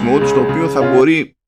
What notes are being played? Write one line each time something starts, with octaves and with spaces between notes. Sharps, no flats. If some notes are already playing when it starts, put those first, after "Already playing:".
Already playing: C#2
C#3 G#3
C#3
G#3 C#4 F4